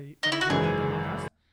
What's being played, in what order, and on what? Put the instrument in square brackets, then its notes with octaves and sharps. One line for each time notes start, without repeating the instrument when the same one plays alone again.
[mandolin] D#4
E4
F#4
[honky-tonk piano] G#1 F#2 C#3 E3 G#3 [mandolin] G#4